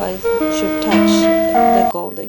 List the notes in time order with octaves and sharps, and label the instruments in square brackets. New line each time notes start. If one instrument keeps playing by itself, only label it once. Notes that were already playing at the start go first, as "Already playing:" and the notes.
[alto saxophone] A#4
D#4
[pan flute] G#3 [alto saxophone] E4
[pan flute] E5
[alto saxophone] A#3 [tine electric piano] F5 F#5